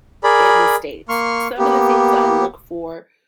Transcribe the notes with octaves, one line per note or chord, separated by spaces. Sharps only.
G#4 A#4 D5 B5
A#3 C6 C#6 F6
A#3 B3 G4